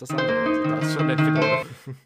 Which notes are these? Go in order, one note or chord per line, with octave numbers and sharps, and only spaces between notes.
D#3
C5
A#3
D#4
D#3
D#3
D#3
D#3
A3
C5